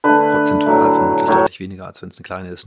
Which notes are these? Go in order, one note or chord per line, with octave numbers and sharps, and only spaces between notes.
D3 A3 B4
A2 F#3 A3
A2 F#3 C#5